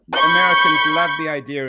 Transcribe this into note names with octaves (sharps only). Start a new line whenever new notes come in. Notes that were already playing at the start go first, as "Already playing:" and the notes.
B5 C#6 G6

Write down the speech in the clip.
yeah. Americans love the idea